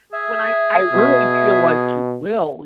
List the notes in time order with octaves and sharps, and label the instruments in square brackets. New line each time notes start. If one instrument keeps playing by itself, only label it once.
[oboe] G#4 [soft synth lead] E5
[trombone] B2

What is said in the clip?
When I I, I, really to- feel like you will.